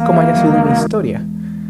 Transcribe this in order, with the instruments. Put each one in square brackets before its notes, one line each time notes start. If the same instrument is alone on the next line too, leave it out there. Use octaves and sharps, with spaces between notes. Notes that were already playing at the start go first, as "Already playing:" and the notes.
Already playing: [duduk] A#3
[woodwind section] C#3 E3
B2 D#3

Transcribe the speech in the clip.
como haya sido mi historia,